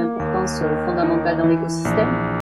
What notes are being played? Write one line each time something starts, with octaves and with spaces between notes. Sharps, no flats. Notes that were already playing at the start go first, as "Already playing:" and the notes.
Already playing: A#3
D#2
D#3
D#4
E3
A#1